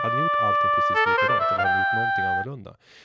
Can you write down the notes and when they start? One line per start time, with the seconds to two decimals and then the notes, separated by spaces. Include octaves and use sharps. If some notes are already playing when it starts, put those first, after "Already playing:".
Already playing: D5
0.95 A4
1.06 A#4
1.17 C5
1.29 D5
1.40 E5
1.58 F5
1.65 G5